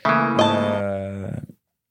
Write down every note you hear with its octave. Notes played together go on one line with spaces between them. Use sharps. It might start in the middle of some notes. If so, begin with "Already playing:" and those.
C#3 E3 A3 A#3 E4
D#5 A5